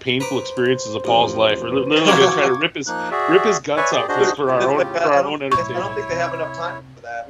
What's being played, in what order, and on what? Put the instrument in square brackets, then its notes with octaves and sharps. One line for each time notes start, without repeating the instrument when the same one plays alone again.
[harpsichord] B4 A#5 D6 [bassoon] C5
[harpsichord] A1 F2
[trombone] B4
[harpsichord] F4 A4 A#4 [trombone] F#4 [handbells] C#6 D6 G#6
[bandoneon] F3 A#3 D#4 F#6
F#4 G#4 D5 E5
B4 C#5 D5 E5 G#5 C#6
G4 G#4 D5
D4 F#4 G#4 C5 D#5
A2 C#3 F4 G4
[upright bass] B1 A2 [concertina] E4 C#5 [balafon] C#6
[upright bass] C3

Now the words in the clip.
painful experiences of Paul's life, or literally going to try to rip his rip his guts out for, for our own Like, for I our don't- own I don't think they have enough time for that.